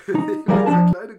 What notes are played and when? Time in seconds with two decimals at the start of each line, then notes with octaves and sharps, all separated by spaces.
0.15 D#4
0.48 F#3 G3 G#4 A#4 D5 F5
0.66 F3 D4 A5